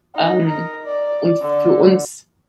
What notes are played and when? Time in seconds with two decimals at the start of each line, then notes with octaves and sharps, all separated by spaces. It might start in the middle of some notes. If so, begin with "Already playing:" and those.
0.15 D#4
0.47 A#4
0.86 D5
1.42 D3